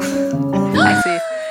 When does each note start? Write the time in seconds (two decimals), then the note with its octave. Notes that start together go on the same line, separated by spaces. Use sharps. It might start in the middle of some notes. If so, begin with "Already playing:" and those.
Already playing: G3 C#4
0.11 C#4
0.33 C#3
0.53 G3
0.73 G#2